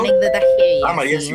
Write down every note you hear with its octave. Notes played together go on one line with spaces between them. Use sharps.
C5
E5
C5
C5